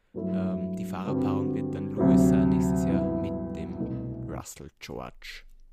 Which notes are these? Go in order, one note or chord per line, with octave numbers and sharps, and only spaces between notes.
G2 F#3 A3 E4
G2 D3 G3 C4 F#4
D2 C3 F#3 C4 G4
G2 E3 B3 E4
C2 B2 A3